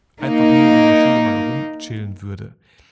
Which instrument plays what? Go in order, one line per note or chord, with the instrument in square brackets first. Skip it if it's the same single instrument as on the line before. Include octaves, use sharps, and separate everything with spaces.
[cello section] A#3 D#4